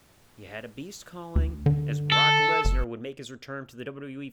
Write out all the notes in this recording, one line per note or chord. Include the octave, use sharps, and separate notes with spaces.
D2
D3
A4
F#1